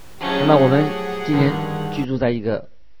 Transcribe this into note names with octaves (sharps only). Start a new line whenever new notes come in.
F3 F#3 A3 C#4 G4 G#4
F#5
G2 D3 D#3